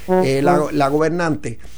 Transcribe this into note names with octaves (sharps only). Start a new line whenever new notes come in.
F#3
F3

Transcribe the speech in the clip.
eh, la, la gobernante.